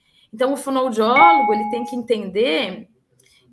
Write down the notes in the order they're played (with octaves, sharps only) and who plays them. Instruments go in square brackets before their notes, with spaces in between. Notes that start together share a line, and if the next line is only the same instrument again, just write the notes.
[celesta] G#5 C#7